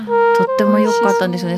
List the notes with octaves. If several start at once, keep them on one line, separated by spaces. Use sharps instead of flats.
A#4
C5
A#4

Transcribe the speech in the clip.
とっても良かったんですよね。